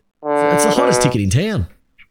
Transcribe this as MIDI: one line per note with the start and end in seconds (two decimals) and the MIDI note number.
0.25 0.74 50
0.75 1.09 47